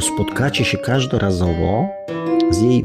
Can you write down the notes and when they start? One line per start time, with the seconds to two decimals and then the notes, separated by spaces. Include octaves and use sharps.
0.02 D#4
0.30 G2
0.57 C#5
0.94 D#5
1.46 G3
2.08 E3
2.26 F4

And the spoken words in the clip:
spotkacie się każdorazowo z jej